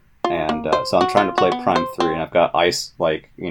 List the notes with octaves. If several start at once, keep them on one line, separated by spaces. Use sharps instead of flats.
F4
A#3
C5
F#4
F4
F#4
B3
C5
C4